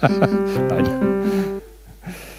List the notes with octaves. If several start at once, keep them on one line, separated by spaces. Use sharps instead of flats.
G3
G3
C3
C4
G3
G3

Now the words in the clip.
Nein.